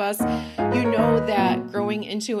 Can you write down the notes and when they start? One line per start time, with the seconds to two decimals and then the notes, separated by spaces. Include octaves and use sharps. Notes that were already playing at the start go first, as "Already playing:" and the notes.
0.19 D#2 D#3 A#3 D#5 F#5
0.58 G#2 F3 G#3 F5 G#5
0.72 B4 D#5
0.84 A#4 C#5
0.98 D#2 D#3 A#3 D#4 B4 D#5
1.37 A#2 F#3 B3
1.76 A#2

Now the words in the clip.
us, you know that growing into